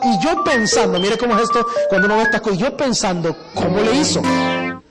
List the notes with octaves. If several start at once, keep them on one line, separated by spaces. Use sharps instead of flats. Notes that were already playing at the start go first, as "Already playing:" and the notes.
G5
D6
A#6
A#4
G7
D6
D6
D5
F#6
A5
G#6
G2 F3 F#3
F2 C4 E4 F4 D5